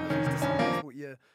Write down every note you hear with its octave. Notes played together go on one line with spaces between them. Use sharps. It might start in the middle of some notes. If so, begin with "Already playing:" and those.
Already playing: F2 D#4
D#3 C#4
D#3
G2 C#4
F3 A#3